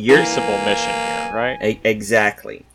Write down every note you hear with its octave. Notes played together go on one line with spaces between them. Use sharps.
E3 A#3 G#5 A#5